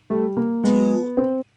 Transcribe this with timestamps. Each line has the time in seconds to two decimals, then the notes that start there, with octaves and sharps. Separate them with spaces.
0.10 G3 A3
0.37 A#3
0.64 G#3 B3
1.17 C4